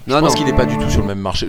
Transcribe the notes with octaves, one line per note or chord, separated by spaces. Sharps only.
D3 A3 D4 A4 C5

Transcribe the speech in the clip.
Je non, pense qu'il n'est pas du tout sur le même marché.